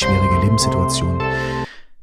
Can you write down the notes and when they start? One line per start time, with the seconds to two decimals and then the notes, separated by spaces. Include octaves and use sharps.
0.01 C2 C5 C6
0.31 A3
0.62 C3
0.90 C2
1.20 C2 A4 A5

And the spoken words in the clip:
schwierige Lebenssituationen